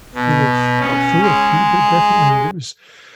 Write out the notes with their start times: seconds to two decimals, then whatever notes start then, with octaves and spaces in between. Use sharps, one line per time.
0.15 B2
0.80 C#4
1.22 G#3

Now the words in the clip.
full of not full of peat, but definitely there was